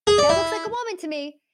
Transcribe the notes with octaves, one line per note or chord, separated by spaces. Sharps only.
G#4
D5
E4